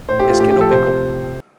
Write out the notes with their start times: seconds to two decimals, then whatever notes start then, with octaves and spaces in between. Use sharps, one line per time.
0.09 A2 C5
0.20 A3 G4
0.30 F4
0.40 A2 G4
0.50 F3 G4
0.61 A4
0.71 C3 C5